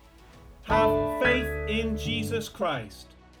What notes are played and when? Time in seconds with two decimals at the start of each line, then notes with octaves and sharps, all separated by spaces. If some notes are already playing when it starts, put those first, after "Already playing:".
0.70 G1 C#2 A3 D4 A5 B5
1.25 D2 G#6 B6 D#7
2.05 G2 D3